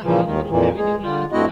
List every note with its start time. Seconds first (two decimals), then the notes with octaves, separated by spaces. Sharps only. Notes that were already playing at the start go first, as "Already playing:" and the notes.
0.02 A#2 C#3 E3 F3
0.25 D#2 D#3
0.49 F2 A#2 E3
0.77 G#3 G#4
1.03 D3 F4
1.32 G2 A3 C4 E4 F#4 D#5